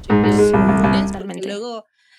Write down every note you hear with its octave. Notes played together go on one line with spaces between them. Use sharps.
G#2
G#2
G#3
C2
C2
C2